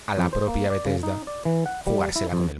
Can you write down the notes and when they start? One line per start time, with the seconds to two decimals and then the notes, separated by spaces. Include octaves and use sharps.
0.18 F2
0.33 C5
0.48 A#3
0.70 D5
0.86 C#3
1.03 D#4
1.27 D5
1.45 E3
1.66 F#5
1.86 G3
2.16 E4
2.33 F2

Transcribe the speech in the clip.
a la propia Bethesda jugársela con el